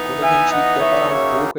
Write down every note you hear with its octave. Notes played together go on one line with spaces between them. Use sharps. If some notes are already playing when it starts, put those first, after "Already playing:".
Already playing: E3 B3 D#4
E5 G#5
D#5 F#5
C#5 E5
C#3 F#3 A#3 D#4 C#5 E5